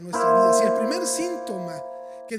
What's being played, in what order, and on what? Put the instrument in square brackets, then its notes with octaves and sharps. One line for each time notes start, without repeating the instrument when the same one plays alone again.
[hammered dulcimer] A#3 E4 C5